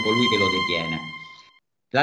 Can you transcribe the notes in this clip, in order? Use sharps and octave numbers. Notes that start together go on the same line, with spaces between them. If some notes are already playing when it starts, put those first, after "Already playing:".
Already playing: C6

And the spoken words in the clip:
colui che lo detiene. La